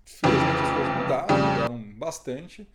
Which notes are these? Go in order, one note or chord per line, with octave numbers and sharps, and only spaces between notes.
F1 F2 C#3 E3
F2 C#3 G3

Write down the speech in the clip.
Felizmente as coisas mudaram, mudaram bastante.